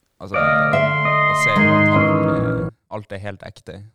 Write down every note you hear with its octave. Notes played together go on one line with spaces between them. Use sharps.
D3 A3 D5 D#5 F5
E5 C6
D#5
G#2 D#3 G#3 D#4
E3 C#4
A#1